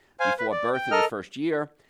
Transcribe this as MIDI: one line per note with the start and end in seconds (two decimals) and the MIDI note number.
0.20 0.33 72
0.20 0.33 77
0.20 0.33 80
0.39 0.47 71
0.52 0.69 74
0.74 0.91 79
0.91 1.05 69
0.91 1.05 70
0.91 1.05 75
0.91 1.05 89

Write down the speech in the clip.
before birth in the first year